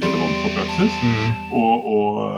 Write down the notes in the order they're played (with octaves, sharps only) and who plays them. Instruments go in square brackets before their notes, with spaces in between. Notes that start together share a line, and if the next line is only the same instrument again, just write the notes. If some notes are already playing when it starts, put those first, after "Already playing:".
[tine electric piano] E2 G3 [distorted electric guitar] A3 C4 [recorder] C6
[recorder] A5